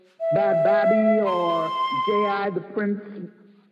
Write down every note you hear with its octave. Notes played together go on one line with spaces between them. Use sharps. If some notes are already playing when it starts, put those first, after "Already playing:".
E5
C6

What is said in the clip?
Bhad Bhabie or J.I. the Prince